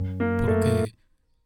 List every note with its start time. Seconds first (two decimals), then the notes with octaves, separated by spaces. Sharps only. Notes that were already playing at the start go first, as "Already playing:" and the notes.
Already playing: F#2
0.20 A#3
0.48 A3